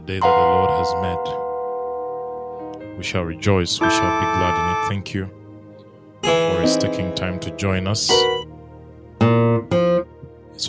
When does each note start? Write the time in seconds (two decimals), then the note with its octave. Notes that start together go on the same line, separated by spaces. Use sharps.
0.22 B4 F5 F#5 A#5 C6
3.81 E4 A4 D6 G6
6.24 E3 G#4
6.63 C4 D#4 B4
8.09 F#4 A#4 B4 B5
9.21 A#2
9.71 F3